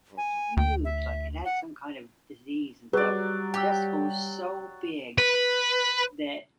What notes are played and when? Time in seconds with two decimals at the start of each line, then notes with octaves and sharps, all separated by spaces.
0.17 G#5
0.57 D2 G5
0.84 E5
1.45 F#5
2.93 F#3 G3 G#4 B4 D5
3.54 G4 G5 D6 E6
5.18 B4